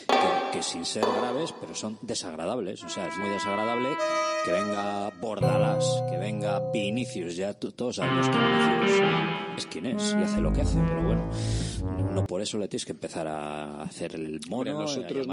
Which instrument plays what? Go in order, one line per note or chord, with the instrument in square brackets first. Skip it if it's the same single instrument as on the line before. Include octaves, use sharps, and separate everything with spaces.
[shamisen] C#4 G4
B4
[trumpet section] E4
[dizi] D#5
[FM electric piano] B2 D#3 C5 F#5
[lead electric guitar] C3
A#3 G4
G3
E3 G#4
[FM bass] G#3
G#1
F2
E3
A1
F#2
G2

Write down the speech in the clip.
que, que sin ser graves, pero son desagradables. O sea, es muy desagradable que venga Bordalás, que venga Vinicius, ya todos sabemos que Vinicius es quien es y hace lo que hace, pero bueno, no, no por eso le tienes que empezar a hacer el mono, a nosotros a